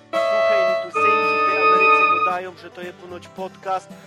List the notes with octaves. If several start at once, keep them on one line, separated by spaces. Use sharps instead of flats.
C#5 D#5 E5
D4 D#4 A4 D#6